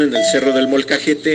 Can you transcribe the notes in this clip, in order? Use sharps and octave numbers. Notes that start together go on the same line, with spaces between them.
E5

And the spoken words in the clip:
en el Cerro del Molcajete,